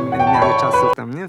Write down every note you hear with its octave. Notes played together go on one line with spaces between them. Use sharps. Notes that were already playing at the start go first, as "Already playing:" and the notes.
Already playing: A2 E3 C#5 C#6
F#5
G5
A5
B5
C#5 C#6
B4 B5